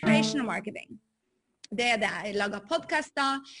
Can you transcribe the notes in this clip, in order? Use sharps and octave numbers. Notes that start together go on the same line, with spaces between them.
D#3 A3